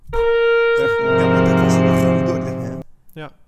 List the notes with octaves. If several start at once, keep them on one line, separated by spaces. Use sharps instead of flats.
A#4
G#2 C3 F3